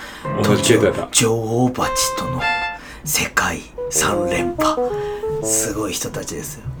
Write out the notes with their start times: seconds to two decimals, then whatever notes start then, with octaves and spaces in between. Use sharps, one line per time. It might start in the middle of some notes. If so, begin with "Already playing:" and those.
0.25 G#2 C#3 E3 C5
1.81 C5
2.40 F5 A5
3.78 B4
3.95 D#2
4.11 F3
4.38 F4
4.59 D#4
4.77 B3
4.90 G#4
5.23 A4
5.42 A2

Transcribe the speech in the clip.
同じ系統やった。女王蜂との世界 3連覇。すごい人たちですよ。